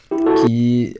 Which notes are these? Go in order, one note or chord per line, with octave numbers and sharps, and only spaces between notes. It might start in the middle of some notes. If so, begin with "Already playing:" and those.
E4 G4
F#4 A4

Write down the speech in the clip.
que